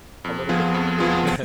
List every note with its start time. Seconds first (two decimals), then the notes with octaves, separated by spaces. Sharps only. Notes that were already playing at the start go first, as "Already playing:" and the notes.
0.24 F2
0.49 F3 B3 F4 G#4
0.74 F2
0.98 F3 B3 F4 G#4